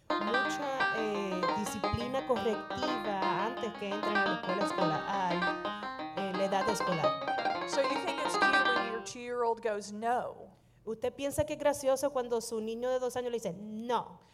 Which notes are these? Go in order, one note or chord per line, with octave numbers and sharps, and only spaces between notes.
D#4 F4
F4
G#3
G4
D#3
C#4
A#3 G4
D#3
F3
D#4
C5
D#3 A#4
C#4
G#3 G#4
G#3
D#3
G3
D#4
G3
D#4
D#3 F4
D#3
G#3 F4
G#3
G#3
C#4
G#3 D#4
F4
G#3
G4
A#3 D#4
A#3
F4
C#4 D#4
F4
G3 D#4
C#4
C#4
F3 F4
G4
D#4
G#3
C4
D#3
G3
D#3 G#4
C#4
C5
G3 A#4
C5
G3
C#5
C#4 D#5
C#4
G5
A#3 F5
G5
F5
F3
C#5
G3 A#4
C5
C#4
A#4
C#4 A#4
C5
F3 A#4
G#4
G#3 G4
G4
F3
G4
G3 F4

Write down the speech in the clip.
Mucha eh, disciplina correctiva antes que entren a la escuela escolar, a la edad escolar. So you think it's cute when your two year old goes, no. Usted piensa que es gracioso cuando su niño de dos años le dice no.